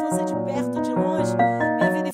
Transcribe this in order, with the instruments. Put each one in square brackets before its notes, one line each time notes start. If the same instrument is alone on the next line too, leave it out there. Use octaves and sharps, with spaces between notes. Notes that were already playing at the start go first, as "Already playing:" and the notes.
Already playing: [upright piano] D#4 [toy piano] F5
[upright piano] F#3
A#2
B3
D#4
F#3
A#2
[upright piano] A#3 [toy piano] F5
[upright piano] D#4 [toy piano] D#5
[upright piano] F#3 [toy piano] D#5